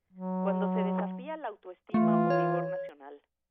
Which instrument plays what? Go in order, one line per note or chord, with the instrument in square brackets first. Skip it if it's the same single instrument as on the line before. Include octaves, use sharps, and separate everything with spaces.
[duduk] F#3
[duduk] E3 [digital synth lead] A3 [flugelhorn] F4
[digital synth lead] C#5